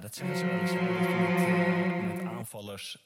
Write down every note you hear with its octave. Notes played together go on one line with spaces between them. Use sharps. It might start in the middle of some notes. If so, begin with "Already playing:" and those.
F3 F#3